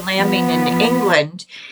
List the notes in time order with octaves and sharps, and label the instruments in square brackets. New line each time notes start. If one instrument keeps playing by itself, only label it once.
[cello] F3 B3